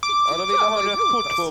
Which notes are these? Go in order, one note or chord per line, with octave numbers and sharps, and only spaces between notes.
D6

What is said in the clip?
ja, de ville ha rött kort alltså.